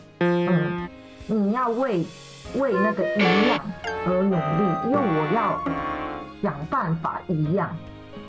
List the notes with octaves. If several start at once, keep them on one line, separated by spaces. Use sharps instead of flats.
F3
F4 B4
F4 D#5
D4 G#4 A4 C#5 D5 F#5
D6
F#3 C#4 D4 F#4 A4 F5 G#5 G6
D3 C4 D4 E5 G5 D#6
G2 A#2 G3 D4 F4 F#4 C#6
D3 E3 C4 C#4 D#4